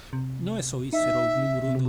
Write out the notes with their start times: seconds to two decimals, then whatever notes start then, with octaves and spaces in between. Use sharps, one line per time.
0.13 C3
0.93 D#4 E5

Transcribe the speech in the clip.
Não é só isso, era o número um, número